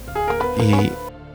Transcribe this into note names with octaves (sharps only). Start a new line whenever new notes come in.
G#4
A#3 A#4
B3 B4
A#3
C#4
B3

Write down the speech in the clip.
Y,